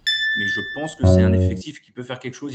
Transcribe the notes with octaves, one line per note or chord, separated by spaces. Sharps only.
A6
F#2